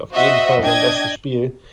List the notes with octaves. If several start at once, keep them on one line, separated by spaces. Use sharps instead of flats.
F#4 C5 D#5 E5 F#5
D4 D#5 G5 G#6